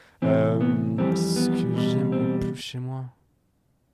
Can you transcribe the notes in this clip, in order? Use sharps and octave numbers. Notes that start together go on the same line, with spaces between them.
E2 C3 E3 C4
B3
F2 E3 G3 C4
B3
E2 B2 G3
C4